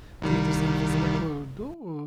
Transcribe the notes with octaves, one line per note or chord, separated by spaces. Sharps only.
C2 D#3 G3